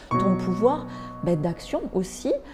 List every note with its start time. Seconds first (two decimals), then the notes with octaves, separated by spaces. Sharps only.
0.11 B2 F#3 C#6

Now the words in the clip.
ton pouvoir ben, d'action aussi